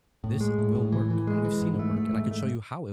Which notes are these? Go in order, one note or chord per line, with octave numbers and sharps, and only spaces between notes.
A2
G#3
A2
A2
E3
E3
G#3
E3
G#2
A3
A3
G#2
A3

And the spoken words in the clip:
This will work, and we've seen it work, and I could show you how it